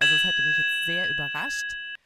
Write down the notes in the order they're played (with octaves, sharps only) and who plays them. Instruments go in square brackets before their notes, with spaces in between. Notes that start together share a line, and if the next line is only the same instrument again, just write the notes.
[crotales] G#6 E7 F#7